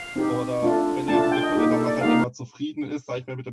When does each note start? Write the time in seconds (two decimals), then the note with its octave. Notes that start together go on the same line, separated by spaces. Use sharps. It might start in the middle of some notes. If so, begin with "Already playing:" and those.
Already playing: F5
0.16 C4 D#4 G4
0.62 A3 D4 F4
1.08 A3 D4 F4 A5
1.21 A5
1.32 G5
1.43 D#5
1.55 A#3 D#4 G4
1.71 A4
1.86 D5
2.01 A#3 D#4 G4 F5